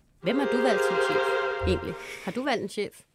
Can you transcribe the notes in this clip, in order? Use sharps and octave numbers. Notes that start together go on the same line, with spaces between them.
G4 G#4 A#4 C5 F5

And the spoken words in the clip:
Hvem har du valgt som chef? egentlig? Har du valgt en chef?